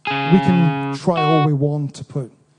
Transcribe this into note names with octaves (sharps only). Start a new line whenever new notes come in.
C#3 G#4
F#4